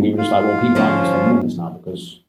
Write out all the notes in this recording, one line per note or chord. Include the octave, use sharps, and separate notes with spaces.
F4 F5
D3 F3 C#4 C5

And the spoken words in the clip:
We were just like, well, people aren't going to spend money on this now because